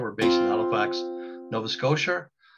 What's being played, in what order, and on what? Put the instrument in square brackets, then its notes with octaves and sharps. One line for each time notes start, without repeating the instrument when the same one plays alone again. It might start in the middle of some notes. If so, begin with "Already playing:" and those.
[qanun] C4 F4